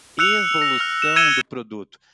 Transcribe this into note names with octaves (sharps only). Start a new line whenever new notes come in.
E6 F#6 C#7 F7
A#6
F6
E7
E6 G#6 C#7 D#7 E7 G7